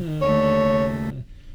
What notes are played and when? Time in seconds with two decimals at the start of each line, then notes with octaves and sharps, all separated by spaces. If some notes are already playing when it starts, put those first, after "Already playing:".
0.22 D#2 A3 C#5